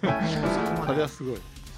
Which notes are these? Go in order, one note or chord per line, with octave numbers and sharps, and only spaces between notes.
A3 C#4 E4 E5 G5 G#5
E3 F3 G3 D4 E4 A5
D3 F3 G#3 A3
E2 G5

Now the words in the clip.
うそこまで。それはすごい。